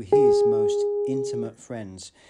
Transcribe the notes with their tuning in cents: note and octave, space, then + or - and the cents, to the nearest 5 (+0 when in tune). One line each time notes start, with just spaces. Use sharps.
G#4 -20